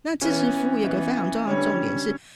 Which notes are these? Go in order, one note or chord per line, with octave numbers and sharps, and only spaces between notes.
E3 B3 C#4
E3 B3
D3 G3 C#4 C#5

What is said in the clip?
那支持服务有个非常重要的重点是，